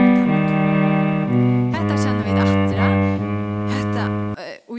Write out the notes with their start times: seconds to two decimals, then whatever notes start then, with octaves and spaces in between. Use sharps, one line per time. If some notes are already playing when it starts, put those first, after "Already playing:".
Already playing: G3 B3
0.30 D#3 G3
1.29 B2
1.77 G#2
2.27 G2
2.75 G2
3.25 G#2